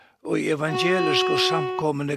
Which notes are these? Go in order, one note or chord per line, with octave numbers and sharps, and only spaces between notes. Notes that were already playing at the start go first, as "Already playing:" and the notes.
F#4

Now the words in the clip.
og i evangelisk og samkommende